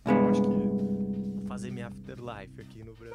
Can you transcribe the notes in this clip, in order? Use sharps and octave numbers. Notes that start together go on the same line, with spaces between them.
C2 G2 G#3 B3